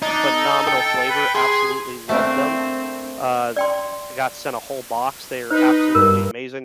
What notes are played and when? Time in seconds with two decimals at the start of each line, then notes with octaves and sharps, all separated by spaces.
0.02 D4 D#4
0.34 A4
0.67 G5
1.10 B4
1.35 G#4 C6
2.09 A3 A#3 C4 D4
3.56 D5 G5 C6
5.51 D#4 B4 C5
5.95 G2 A#4